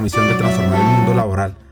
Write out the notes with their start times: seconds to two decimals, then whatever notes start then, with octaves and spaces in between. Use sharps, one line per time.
0.13 F#4 D5
0.28 F#3
0.43 F#3 E5
0.58 C4
0.72 F#4 A4
0.87 F#4
1.02 F#3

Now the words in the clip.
misión de transformar el mundo laboral